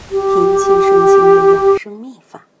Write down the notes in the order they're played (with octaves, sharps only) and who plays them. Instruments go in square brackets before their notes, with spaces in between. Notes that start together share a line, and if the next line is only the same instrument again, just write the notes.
[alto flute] G4